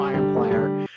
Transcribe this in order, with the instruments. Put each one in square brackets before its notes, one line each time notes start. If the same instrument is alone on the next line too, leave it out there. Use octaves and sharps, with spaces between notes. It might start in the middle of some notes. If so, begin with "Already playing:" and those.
Already playing: [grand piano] G3
[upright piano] D3 [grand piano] G3
[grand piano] G3 [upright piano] A3
[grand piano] G3
[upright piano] D3